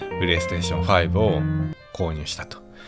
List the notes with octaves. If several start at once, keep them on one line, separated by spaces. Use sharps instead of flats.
G4
F2 A#4
C5
F2
A#4
F2
D#3